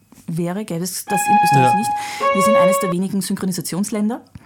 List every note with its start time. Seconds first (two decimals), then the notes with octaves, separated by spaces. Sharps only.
1.10 G#5
2.21 C#5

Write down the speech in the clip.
äh, wäre, gäbe es das in Österreich Ja. nicht. Wir sind eines der wenigen Synchronisationsländer.